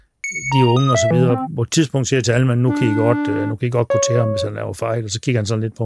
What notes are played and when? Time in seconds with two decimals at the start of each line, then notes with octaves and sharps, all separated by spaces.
0.24 C#7
0.52 A#5
0.76 D#6
0.95 E5
1.11 E3
1.30 C4
2.67 D4
3.90 C#5